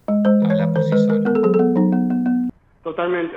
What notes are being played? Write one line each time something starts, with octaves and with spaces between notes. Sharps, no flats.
G#3
G#3 C5
E3
C#5
E3
D#3 C5
G#3 B4
G#3 A#4
B3 A#4
A4
F#3 G#4
A4
B3
F#3 D#4
B3
B3
B3